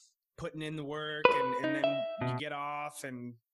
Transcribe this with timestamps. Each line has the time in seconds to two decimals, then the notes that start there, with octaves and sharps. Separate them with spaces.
1.25 B4
1.64 D#4
1.84 E5
2.21 B2